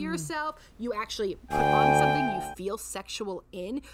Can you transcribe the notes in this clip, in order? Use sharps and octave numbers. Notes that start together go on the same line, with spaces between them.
D2 G5 G#5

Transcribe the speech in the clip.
yourself. You actually put on something you feel sexual in.